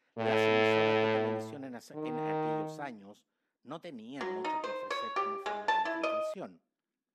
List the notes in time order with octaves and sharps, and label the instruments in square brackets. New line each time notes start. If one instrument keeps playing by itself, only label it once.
[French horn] A2
D#3
[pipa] F#3
D#4
C5
C#5
G4
G#3
A5
E4
D#5